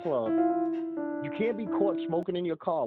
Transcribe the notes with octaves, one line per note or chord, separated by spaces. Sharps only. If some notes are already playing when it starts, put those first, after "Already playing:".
Already playing: F4
E4
F4
E4
D4
E4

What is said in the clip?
club. You can't be caught smoking in your car.